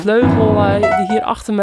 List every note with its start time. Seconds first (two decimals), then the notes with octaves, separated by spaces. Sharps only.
0.21 G#1 F#2 E3 B3
0.83 E5
0.91 F#5
1.10 F#5